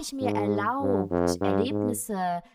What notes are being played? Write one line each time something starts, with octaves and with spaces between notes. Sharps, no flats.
G#2
G2
F2
G2
G#2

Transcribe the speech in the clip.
ich mir erlaubt, Erlebnisse